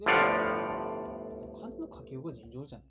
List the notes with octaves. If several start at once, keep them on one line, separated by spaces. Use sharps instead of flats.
G1 A2 F3 D5 F5 F#5